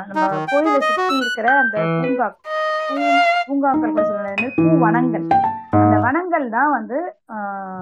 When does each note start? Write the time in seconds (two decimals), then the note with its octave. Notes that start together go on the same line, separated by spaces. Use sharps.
0.15 D#4
0.31 D#3
0.48 G5
0.65 G#4
0.81 D#5
0.97 F#4
1.09 E6
1.21 F#6
1.48 G6
1.77 E3
2.04 B4
2.47 D#5
2.99 F5
3.74 D#4
3.97 D#5
4.38 D#7
4.58 E3
5.31 G5
5.44 A5
5.73 G#2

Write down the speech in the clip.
நம்ம கோயிலை சுத்தி இருக்கிற அந்த பூங்கா பூ பூங்காக்கள் கூட சொல்ல பூ வனங்கள். அந்த வனங்கள் தான் வந்து